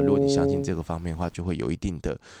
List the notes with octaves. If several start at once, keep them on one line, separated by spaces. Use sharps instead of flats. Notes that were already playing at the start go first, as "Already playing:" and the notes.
Already playing: C#3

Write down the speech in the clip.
如果你相信这个方面的话，就会有一定的